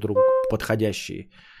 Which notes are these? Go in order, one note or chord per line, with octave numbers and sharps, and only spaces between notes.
C5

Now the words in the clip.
другу подходящие.